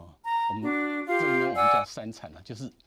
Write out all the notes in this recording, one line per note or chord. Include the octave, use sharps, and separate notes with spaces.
A#5
D4 F#4
F4 G4 F5
D5 F#5 G#5 E6